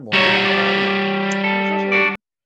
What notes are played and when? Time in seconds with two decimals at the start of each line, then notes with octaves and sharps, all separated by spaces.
0.13 G3 D#4 F#4 C#5 E5
0.45 D5
1.44 A4
1.92 D4 F#4 D5